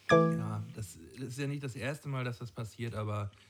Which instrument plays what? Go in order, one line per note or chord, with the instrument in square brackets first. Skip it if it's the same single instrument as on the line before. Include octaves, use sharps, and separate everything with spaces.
[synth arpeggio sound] E3 A3 D6 G#6